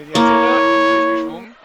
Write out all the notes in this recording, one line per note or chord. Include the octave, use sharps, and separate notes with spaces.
A#3 E4 C#5